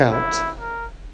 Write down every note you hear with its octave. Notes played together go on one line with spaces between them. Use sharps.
E4
A#4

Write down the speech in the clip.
out.